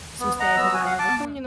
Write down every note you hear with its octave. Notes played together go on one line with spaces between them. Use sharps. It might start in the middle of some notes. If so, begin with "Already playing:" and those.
B3
D#5 F#5 A#5
F#3 B3 E6
F#4 G#5
F5 F#5
A5 D6